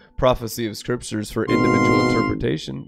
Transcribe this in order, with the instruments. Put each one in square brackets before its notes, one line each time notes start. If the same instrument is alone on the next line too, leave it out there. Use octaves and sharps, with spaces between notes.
[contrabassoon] G#1 [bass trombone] B2 [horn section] F5 C6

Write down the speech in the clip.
prophecy of scriptures for individual interpretation.